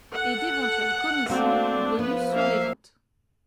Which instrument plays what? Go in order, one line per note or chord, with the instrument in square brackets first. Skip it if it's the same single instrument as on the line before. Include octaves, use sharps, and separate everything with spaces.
[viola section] A4 F#5
[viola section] A3 C4 D4 [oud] A#3 F#4
[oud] F3 [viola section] B3 B4
[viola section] A#3 E5 F5